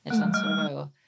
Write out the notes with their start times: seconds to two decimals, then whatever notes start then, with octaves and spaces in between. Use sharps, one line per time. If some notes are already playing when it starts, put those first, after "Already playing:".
0.10 A3
0.21 G#3
0.34 G3 F6
0.47 G3
0.53 G#3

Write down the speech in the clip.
Sant? Så det var jo,